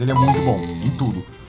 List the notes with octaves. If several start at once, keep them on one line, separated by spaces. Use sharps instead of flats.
E5
B5
C#5
G#5
A4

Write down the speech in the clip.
ele é muito Hum. bom em tudo.